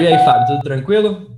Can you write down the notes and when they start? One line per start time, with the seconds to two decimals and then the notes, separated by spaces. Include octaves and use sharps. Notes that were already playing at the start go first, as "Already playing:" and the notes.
0.12 F#5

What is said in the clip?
E aí, Fábio, tudo tranquilo?